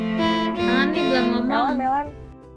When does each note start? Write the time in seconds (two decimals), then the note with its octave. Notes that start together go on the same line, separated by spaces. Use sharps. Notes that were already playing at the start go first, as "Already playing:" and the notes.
Already playing: F3 A3
0.18 E4
0.56 G3 A#3 F4
0.94 F3 A3 F4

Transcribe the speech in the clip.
Melan nih belum ngomong. Melan, Melan,